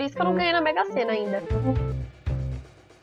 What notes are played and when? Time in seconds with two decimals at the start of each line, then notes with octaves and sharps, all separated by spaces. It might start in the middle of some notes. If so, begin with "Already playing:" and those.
0.16 F#3 C5
0.35 C5
0.53 B4
0.66 B4
0.78 G4
0.90 G3 A4
1.03 C5
1.08 A3 B4
1.26 G3 C5
1.39 E3
1.46 A4
1.51 A3
1.64 C4 A4